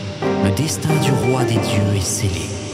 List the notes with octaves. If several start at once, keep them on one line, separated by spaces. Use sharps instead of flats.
D2 C3 G3 A#3 G4
F2 D#3 G3 G4
A4
G4
F4
F2 D3 A3 D4 D5